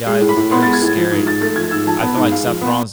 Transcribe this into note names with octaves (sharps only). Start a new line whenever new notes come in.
G#3
A2
B5
A2
B3 C6
A6
G#3
G#6
A2
F3
G#2
G#2 A6
A3 A6
F3 G#6
G#2 E6
F3 A5
B3
G#2
G#3 F5
F3
B3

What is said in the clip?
dive is very scary. I feel like Seth Rollins